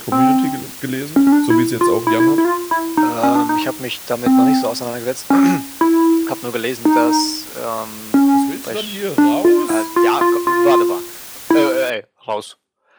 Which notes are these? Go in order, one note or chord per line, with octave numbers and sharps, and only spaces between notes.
C4
C#4
C#4
D4
E4
F4
E4
E4
E4
F4
E4
D#4
C#4
D4
D#4
C4
C#4
E4
D#4
C#4
D4
F4
E4
F4
F4
F4
E4